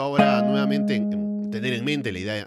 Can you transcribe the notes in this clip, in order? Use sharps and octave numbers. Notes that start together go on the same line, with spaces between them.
G#3 D#5 F5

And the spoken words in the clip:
ahora nuevamente, tener en mente la idea,